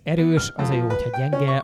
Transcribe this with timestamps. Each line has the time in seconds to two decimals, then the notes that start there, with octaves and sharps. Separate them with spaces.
0.18 B3
0.37 F6
0.59 F2
0.72 F3
0.90 B4
1.14 G5
1.33 C#4
1.48 C#6